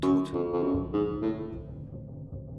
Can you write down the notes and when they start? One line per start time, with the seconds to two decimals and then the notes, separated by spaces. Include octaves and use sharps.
0.03 F#2
0.33 F2
0.53 F2
0.63 F#2
0.93 G#2
1.22 A2